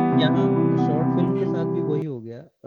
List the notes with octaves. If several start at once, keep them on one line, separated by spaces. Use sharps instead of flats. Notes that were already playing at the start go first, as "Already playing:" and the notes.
Already playing: E3 G3 B3
C3
G3
E3
B3
C3
G3
E3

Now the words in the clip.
यहाँ शॉर्ट फ़िल्म के साथ भी वही हो गया।